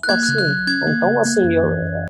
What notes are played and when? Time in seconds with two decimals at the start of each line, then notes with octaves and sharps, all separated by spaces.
0.03 F#6
0.09 A#3 G#6
0.23 F#6
0.28 C#3
0.38 F#6
0.48 F#3
0.67 C#4 G#6
0.87 A#3
1.05 C#3
1.25 A#3
1.44 F#2
1.63 E3
1.82 F#2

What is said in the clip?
pacientes. Então, assim, é